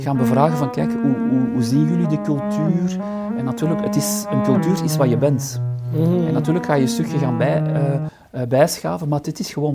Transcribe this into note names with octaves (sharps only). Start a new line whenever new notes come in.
A#3
B3
A#3
A#3
G#3
G#3
F#3
G#3
A#3
G#3
G#3
E3
D#3
C#3
B2
B2
A#3
B3
A#3
E3
D#3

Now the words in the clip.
Gaan bevragen van, kijk, hoe, hoe, hoe, zien jullie de cultuur? En natuurlijk, het is, een cultuur is wat je bent. Mm. En natuurlijk ga je een stukje gaan bij, uh, uh, bijschaven, maar dit is gewoon